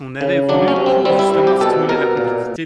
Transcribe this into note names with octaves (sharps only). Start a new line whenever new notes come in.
C#3
F#3 D4
C#4
C3
C4
G3 C4
E4
C3
G4
B2 A4
B2 A#4
A#2